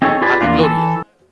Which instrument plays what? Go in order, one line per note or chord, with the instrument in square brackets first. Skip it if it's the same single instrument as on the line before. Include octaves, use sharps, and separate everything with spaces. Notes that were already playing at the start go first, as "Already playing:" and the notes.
[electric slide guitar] C4 D#4 G#4 A4 B4 C#5
F4 G4 G#4 B4 C#5 D5
E2 A#3 D4 F4
E3 A4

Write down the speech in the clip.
a la gloria,